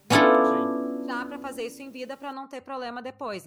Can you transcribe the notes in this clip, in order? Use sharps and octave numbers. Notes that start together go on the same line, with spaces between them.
B3 C#4 D4 E4 F4 A4